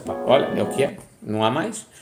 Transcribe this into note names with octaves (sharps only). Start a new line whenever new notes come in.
B3 F4 G#4 C#5
A#3 G#4 D5
F3 F#3 G#3 B3 C#4